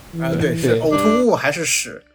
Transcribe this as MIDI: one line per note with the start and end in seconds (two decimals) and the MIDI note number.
0.14 0.67 52
0.92 1.11 43
0.92 1.18 62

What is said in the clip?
啊对是呕吐物还是屎？